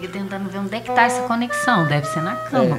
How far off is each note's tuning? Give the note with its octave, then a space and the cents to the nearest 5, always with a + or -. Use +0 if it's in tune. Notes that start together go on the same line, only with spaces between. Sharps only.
B3 +20
D5 +5
D#5 +30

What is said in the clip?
fica tentando ver onde é que tá essa conexão. Deve ser na cama, É.